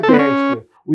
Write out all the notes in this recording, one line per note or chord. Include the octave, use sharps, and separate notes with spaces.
A4
C4
B3
C#4